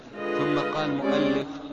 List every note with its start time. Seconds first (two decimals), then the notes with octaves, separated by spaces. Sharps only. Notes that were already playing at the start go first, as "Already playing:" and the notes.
0.14 D3 G#3 F4 B4 D#5
1.03 G#3 C4 C#4 G4 G#4 D5